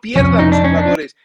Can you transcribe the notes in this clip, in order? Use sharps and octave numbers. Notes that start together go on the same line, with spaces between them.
F2 C3 F3 C#4
D#4
D4
C#4
D4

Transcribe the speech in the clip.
pierda a los jugadores.